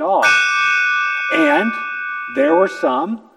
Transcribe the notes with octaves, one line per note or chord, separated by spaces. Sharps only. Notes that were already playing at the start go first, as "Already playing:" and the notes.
D6 F#6 G6 C#7 D#7 E7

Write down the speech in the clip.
off. And there were some